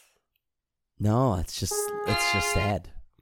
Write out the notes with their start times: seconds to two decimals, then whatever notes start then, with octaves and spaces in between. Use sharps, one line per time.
1.71 G#4
2.07 F4